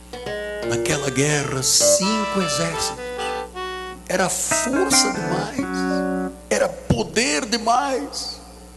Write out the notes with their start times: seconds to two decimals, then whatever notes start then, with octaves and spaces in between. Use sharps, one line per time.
0.13 B3
0.26 G#3
0.62 A#2
0.90 G4
1.30 A4
1.80 G2
2.02 D5 B5 E6
2.40 D5 E6
2.73 G3 G4 A4
2.97 B3
3.18 B3 G4 A4
3.55 F#4
4.51 D#4 E5
4.73 C#4 C5
4.91 C4 D4 F5 G5 C6
5.14 D3 E3 B3 A4 C5
5.59 F#3 C#4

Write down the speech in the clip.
Naquela guerra, cinco exércitos. Era força demais. Era poder demais.